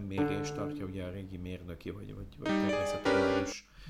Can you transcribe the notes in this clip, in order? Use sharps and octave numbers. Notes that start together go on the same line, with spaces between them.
D3
G3 D#4
G#4 D5
C#4 D4 G4 A#4 B4